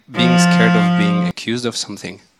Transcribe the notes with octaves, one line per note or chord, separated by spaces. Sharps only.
F3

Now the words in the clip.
being scared of being accused of something.